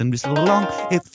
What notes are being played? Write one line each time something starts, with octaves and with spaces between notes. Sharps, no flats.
C#4
D#4
D#3 C#4 F4
D#3
G#3